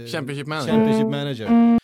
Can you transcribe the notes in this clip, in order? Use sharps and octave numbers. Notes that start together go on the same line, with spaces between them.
A3
A#3